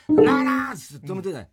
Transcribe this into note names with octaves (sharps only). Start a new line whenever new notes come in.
D#4
A4
C4